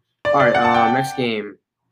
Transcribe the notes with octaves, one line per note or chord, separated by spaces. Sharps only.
D5
D5
F#5
A5
G5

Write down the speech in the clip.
All right. Um, next game.